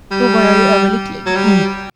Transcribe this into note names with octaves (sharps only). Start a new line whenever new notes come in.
G3
F#3
G3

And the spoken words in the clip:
då var jag ju överlycklig. Mm.